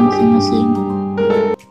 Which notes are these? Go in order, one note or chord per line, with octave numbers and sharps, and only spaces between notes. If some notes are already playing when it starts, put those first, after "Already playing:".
Already playing: G2 D3 G4 G#4
G4
G2
G3
G#3 A#4
A4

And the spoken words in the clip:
masing-masing.